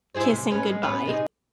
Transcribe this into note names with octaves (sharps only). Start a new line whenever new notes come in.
E4 G#4 C5
C3
C#4 B4
G#3
B3 C#4 B4
C3 D#4 G#4